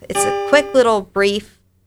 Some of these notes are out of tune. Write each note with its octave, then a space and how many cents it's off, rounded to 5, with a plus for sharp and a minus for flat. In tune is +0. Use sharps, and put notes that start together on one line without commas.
G4 +35 D5 +5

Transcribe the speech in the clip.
It's a quick little brief